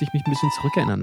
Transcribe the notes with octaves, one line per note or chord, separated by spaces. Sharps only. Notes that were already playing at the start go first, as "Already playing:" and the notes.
Already playing: G5
A5
B5
A#5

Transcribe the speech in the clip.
ich mich ein bisschen zurückerinnern,